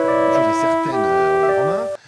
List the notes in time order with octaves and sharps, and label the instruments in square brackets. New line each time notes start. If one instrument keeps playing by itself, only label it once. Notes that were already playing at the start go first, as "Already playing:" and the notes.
Already playing: [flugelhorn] E4 [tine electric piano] B4 C#5
[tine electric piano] D5
E5
[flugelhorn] G4
[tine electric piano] E5
D5